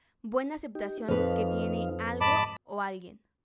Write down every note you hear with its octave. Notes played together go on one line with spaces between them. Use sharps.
D#4 G4
F2 F3 D#4 B4 F5
G#2 D#5 A5 B5 D6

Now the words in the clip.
buena aceptación que tiene algo o alguien.